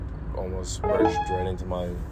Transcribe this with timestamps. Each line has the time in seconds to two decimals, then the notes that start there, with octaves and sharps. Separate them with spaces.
0.84 G#4
0.89 D#5
0.94 A4
1.00 E4
1.05 G#5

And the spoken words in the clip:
Almost merged right into my